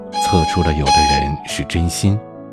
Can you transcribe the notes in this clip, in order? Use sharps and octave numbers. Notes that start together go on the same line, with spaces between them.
G#5
G#5